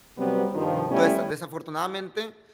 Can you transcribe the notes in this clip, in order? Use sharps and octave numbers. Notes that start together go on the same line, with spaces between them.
C3 F#3 G3 B3 C4
G2 D#3 F3
G3 A3 B3 C#4 E4